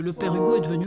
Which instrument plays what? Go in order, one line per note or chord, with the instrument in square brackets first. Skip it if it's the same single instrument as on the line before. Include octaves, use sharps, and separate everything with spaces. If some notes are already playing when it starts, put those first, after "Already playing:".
[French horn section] D#3 A#3 D#4 F#4 A#4